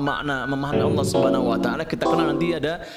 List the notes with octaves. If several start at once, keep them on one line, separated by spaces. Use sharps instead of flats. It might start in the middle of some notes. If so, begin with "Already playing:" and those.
F#6
G2 A#2 D3 F#3 G3 A3
F#3 A#3 C#4 E4 F4
B3 E4 G4 C5 C#5